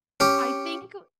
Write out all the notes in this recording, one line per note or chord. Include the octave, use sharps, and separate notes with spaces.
C#4 G4